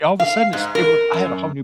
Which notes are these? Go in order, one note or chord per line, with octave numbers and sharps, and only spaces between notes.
F5
G#2
A#4
F#2